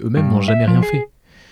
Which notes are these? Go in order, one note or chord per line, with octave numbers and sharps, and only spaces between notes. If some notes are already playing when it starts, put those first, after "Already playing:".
G2
E5
F3
G#4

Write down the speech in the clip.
eux-mêmes n'ont jamais rien fait.